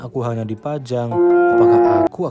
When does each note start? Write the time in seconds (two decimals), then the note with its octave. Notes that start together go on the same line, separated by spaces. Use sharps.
1.11 F3
1.30 F5
1.52 A#2
1.67 G#5
1.84 E4